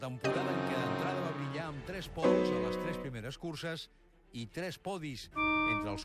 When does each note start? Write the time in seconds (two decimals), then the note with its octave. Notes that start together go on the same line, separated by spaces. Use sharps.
0.24 F#2 C#3 F3 C4 D#4 G4 D#5
2.22 F#3 B3 D#4 C5 C#5
5.35 D#4 D6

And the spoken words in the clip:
temporada en què d'entrada va brillar amb tres pols a les tres primeres curses i tres podis, entre els